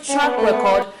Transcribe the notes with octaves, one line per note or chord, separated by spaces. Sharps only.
C#4
B3
A3
B3